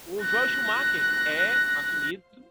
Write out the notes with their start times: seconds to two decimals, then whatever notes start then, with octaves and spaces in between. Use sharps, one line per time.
0.22 F#6 A#6